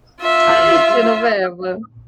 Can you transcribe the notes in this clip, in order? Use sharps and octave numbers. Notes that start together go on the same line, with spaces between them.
F4 E5